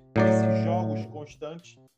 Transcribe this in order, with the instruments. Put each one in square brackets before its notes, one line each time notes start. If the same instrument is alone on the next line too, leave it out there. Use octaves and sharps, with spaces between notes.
[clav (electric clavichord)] A2 F#3 D5